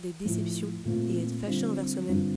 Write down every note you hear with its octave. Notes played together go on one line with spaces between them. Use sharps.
A2 F3 A3
A#2 A3 C4 F4
D3 G3 C4 F4
G2 D3 G3 C4 F4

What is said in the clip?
des déceptions et être fâché envers soi-même